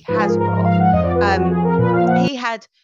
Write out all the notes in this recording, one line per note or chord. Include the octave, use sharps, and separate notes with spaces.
G#2 F3 B4
G#4
A#4
A#4
A#4
F5
F#5
F2 F3 D#5
D5
B4
G#4
F#4
G#4
A#4
A#2 F3 B4
F5
F#5